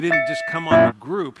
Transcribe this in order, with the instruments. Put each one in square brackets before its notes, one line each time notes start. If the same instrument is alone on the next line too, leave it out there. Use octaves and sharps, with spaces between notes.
[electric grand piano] E5 A6 C#7
[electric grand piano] F#2 A#2 [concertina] E4